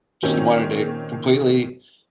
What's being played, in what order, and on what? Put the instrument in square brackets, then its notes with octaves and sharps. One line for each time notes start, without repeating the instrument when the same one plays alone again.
[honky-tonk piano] A#2 D#3 C4 C#4